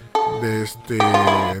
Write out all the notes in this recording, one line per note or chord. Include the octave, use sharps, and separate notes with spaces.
A4
G4
F4
E4